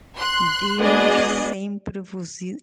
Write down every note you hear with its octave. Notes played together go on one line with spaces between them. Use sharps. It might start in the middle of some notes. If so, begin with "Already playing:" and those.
C6 F#6
G#3 B3 D4 F#4 G#4 D#5